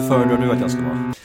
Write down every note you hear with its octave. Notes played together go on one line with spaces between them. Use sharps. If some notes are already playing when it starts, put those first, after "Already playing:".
Already playing: C3
B2